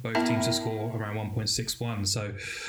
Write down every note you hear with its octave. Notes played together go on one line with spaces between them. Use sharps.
B3 E4 A#4 E5 A5 A#5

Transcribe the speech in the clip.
Both teams to score around 1.61. So